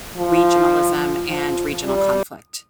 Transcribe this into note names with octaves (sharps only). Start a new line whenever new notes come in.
F3
F3
G3